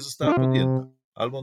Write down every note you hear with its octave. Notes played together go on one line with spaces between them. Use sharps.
C3
D4
F4
C3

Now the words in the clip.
została podjęta, albo